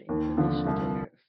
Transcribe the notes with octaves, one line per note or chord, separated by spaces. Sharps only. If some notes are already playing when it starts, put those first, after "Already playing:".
D#2
D3 F3
C2